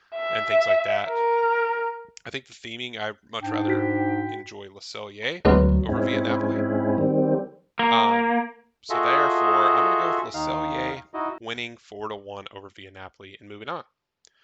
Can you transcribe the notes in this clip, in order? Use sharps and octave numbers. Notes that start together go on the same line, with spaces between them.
E5
A#4
G#2 D4 G5
F#4 B6
D2 F#3 G#3 B3 C#4
G#2 G#3 C4 C#4 E4
D#3 G3 C4
A#3
F4 F#4 G#4 A4 D#5 E5
D#2 D#3 D#4 F5
D#4 E4 F#4 D#5